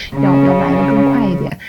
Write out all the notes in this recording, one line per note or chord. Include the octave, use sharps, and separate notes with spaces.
C#3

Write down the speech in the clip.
要要来得更快一点。